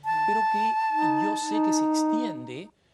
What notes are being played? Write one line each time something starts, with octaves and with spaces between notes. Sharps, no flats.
A5
D#4
D#4